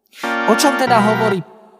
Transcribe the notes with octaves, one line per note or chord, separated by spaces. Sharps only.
A#3 C#4 F4 D5 G5 A5
B2 F#3 G4 A#4 F5 B5